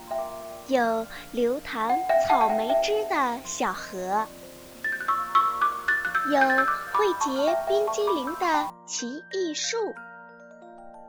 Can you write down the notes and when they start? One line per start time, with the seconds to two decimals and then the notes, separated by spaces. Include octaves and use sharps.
0.11 E5 G5
1.90 F#5
2.09 E5 G5
2.30 F#5 A5
2.41 A5
2.49 E5 G5
2.69 E5 G5
4.84 A6
4.92 G6
5.01 F#6
5.08 C#6 E6
5.35 C#6 E6
5.61 D6 F#6
5.88 F#6 A6
6.05 F#6
6.15 E6 G6
6.41 G6
6.50 A6
6.58 E6 G6
6.68 D6 F#6
6.95 B5 D6
7.21 A5 C#6
7.39 A5
7.48 E5 G5
7.67 E5 G5
7.87 A5 C#6
8.07 B5 D6
8.27 E6 G6
8.42 C#6
8.54 G5 B5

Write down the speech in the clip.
有流淌草莓汁的小河，有会结冰激凌的奇异树。